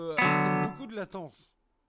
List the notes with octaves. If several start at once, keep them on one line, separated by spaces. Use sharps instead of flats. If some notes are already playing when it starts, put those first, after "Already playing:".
D3 F#3 B3